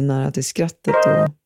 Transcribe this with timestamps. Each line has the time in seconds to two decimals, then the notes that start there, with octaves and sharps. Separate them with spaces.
0.88 A#4
0.93 C5 D#5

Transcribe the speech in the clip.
nära till skrattet och